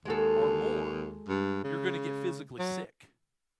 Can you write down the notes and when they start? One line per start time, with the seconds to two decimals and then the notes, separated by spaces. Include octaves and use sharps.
0.05 D#2 G#3 F#4 A4
1.29 G2
1.64 C#3
2.59 F#3